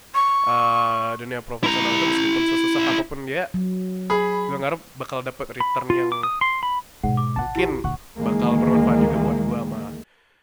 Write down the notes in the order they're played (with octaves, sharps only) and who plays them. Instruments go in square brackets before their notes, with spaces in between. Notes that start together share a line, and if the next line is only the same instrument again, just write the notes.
[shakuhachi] C#6
[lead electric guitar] E4 A#5
[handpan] F#3
[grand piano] G#4 [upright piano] B5
[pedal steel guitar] B5
F4
D6
D#6
C6
B5
[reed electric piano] G#2 G#3 [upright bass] B2 [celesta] F#5
[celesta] D6
[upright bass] A1 D#2 [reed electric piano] F#5 A5
[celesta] E4 F#4 G4
[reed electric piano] D2 F#5 [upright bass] A#2 [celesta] C#6
[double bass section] D2 D#3 E3 G#3 A#3